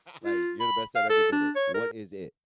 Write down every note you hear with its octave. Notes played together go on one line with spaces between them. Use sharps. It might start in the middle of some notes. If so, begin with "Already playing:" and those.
F4
B5
F5
A4
D4
C#5
A#4